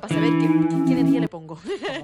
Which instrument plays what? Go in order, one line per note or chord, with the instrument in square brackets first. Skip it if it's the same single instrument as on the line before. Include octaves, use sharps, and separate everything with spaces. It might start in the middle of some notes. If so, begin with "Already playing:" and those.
[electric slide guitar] E3 [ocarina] D4
[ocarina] D#4
C#4
C4
C#4
C#4